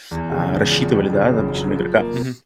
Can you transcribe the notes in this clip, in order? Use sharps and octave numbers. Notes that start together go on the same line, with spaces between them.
E2
C#3
E1
F3
F2
C#3
F#1
F#3
F3
A#3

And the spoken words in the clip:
а, рассчитывали, да, обычного игрока. Mm-hmm.